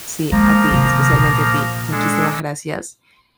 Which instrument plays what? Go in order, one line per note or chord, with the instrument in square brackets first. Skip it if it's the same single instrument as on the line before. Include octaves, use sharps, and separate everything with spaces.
[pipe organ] F3 A#3 A#5 [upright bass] G#3
[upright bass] C3 D#3
A#2
[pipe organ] G#3 D4 A4